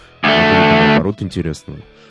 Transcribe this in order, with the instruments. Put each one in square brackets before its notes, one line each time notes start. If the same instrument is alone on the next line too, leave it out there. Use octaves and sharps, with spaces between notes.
[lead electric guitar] D2 A3